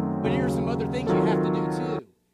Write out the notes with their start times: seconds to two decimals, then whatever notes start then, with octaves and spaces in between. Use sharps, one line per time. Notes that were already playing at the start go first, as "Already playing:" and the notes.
Already playing: F#2 D#3 F#3 A3 C4
0.24 D#2 C#3 F#3
1.07 D#3 F#3 C4 F4 A4